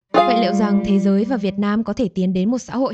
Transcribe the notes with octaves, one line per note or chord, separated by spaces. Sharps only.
G3 F4 G#4 F5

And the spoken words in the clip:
Vậy liệu rằng thế giới và Việt Nam có thể tiến đến một xã hội